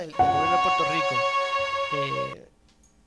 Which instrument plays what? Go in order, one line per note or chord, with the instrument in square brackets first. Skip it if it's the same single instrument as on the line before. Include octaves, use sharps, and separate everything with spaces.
[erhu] C#5 [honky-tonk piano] F#5